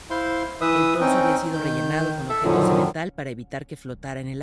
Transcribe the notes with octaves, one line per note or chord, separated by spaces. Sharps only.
E4 C5 F5 C6
E3 B4 E5 D#6
C4 C#4 D#4 G5
D#3 G6
A4 E5
F#2 A#2 D3 D#3 F3 F#3